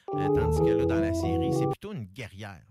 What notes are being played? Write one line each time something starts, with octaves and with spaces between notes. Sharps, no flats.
G4
D3
G#4
D#2
A4
E3 G#4
F2
E4
F2
E3 F#4
C#3
G4